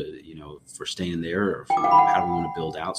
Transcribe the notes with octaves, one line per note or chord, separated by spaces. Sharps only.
G5
D6
F5
B5
F#5